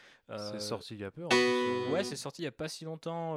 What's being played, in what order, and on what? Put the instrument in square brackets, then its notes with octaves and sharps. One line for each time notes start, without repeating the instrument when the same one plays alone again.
[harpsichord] B3 F#4 B4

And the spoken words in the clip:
Euh, C'est sorti il y a peu en plus. euh, Ouais, c'est sorti il n'y a pas si longtemps.